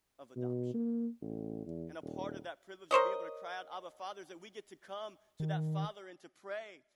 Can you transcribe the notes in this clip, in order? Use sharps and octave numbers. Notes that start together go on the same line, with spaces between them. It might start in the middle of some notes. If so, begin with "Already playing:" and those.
B2
A#3
A1
E2
D#1
A#4 C5 C#5 D#5
D#3